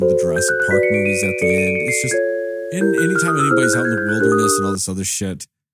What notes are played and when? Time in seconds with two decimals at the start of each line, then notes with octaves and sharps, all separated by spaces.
0.01 F#4 A4 C5
0.36 G6
0.49 F#6
0.60 F#6
0.71 F#4 B4 D5 B6
0.83 C#7
0.94 D7
1.06 D#7
1.23 D7
1.41 F#4 A4 D5 C#7
1.50 D7
1.58 D#7
1.67 D7
1.75 C#7
1.88 C7
2.11 F4 A4 C#5 G#6
2.81 E4 G4 A#4 G6
2.98 F#6
3.16 F6
3.28 D#6
3.39 E6
3.51 E4 G#4 C5 F6
3.63 F#6
3.73 G6
3.85 G#6
3.98 G6
4.09 F#6
4.20 D4 G4 A#4 F#6
4.32 D#6
4.43 D#6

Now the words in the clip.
of the Jurassic Park movies at the end. It's just, in anytime anybody's out in the wilderness and all this other shit,